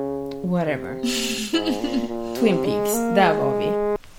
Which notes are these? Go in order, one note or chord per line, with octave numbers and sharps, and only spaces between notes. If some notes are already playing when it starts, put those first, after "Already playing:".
Already playing: C#3
C3
G#2
A#2
A#2
C3
G#3
A#3
G#3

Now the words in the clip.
whatever. Twin Peaks, där var vi.